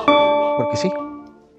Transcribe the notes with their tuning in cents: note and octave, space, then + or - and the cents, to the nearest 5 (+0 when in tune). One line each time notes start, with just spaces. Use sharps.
D4 +0 D6 -30